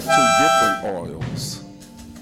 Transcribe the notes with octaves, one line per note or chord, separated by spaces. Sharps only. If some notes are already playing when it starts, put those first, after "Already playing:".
E5 G5